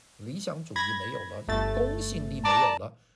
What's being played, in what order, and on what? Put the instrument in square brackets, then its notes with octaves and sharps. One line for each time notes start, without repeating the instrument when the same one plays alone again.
[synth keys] B5 G#6 A#6
G1 A3 A6
[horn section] D5 A5 A#5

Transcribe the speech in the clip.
理想主义没有了，公信力没有了，